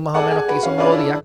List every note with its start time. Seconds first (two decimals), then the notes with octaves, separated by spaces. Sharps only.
0.14 G#4 A4 D5 F#5
0.31 G#4
0.48 F#4 B4
0.63 C#4 F5
0.77 C#4 D4 F4 G#4 B4 D5
0.91 D4 E4